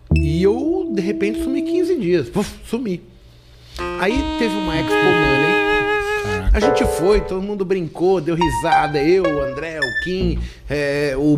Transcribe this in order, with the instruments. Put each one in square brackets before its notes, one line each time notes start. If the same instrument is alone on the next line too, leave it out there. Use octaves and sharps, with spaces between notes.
[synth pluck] D#2 E7 [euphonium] E4
[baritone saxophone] F3
D#4
[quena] G#4
[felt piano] G#4 A4 B4 C5 D5 F#5
[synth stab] A#5
G5
C#5
A6
A#1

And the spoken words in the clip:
e eu de repente sumi 15 dias, Puf, sumi. Aí teve uma Expo Money. Caraca. A gente foi, todo mundo brincou, deu risada, eu, o André, o Kim, é, o